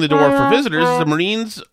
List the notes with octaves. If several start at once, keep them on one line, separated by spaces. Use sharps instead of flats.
C#4
B3